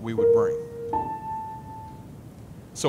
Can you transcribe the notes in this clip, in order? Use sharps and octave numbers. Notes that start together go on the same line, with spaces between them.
A#4
A5